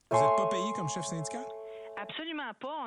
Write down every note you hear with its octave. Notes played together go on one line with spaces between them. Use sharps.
A3 C#5 G#5 C6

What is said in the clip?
Vous n'êtes pas payé comme chef syndical? Absolument pas.